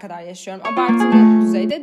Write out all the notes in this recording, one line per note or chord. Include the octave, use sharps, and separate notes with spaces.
C#5
F4
A#3
G#4
A3